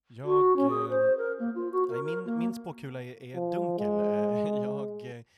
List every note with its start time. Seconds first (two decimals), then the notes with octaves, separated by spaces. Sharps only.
0.24 F#4
0.56 C#4
0.70 G#4
0.90 C5
1.18 A#4
1.39 A#3
1.55 F4
1.72 F#4
1.89 A#4
2.04 A#4
2.25 A#3
3.35 F3
3.79 G#3